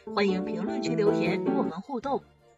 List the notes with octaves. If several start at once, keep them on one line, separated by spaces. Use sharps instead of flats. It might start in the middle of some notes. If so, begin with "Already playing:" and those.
A3
D4 F#4 A4
A3
E4 G4
E3
A3 E4 G4 B4
F#3
A3 C#4 G4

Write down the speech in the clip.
欢迎评论区留言与我们互动。